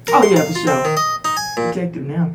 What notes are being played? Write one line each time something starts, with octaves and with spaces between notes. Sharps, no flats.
A#4
C6
F5
F4
C4
D#3
D#5
D#4
G#5
A#2